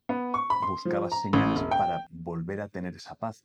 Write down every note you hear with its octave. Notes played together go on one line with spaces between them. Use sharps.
B3
C#6
B5
C6
F3
A#5
A1
E1
G5